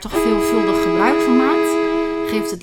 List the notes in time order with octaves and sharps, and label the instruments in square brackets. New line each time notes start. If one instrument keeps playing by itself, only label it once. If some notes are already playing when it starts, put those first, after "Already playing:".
[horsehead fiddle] E4 G#4